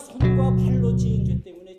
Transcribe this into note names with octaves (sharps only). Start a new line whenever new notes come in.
D1 B2 F#3